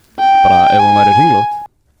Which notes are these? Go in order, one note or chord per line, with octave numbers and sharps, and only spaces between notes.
G5
G#5